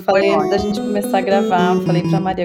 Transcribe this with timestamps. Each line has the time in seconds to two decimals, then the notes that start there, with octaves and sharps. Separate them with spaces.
0.21 E4 E5
0.39 F#4 F#5
0.58 G#3 G#4
0.77 B3 B4
1.04 B3 B4
1.31 A3 A4
1.58 F#3 F#4
1.86 E3 E4
2.04 E3 E4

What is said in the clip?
falei antes da gente começar a gravar, falei pra Maria,